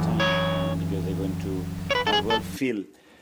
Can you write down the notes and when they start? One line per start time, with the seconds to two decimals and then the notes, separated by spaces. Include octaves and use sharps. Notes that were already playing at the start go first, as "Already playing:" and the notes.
Already playing: F#2 E3
0.20 C#5
1.90 C#5
1.95 B4
2.07 A4
2.13 G#4
2.30 A4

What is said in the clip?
time uh, because they're going to as well feel